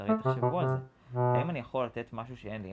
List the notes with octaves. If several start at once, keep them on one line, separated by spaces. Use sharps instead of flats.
A3
C3
B2
C3
B2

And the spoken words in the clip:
הרי תחשבו על זה. האם אני יכול לתת משהו שאין לי?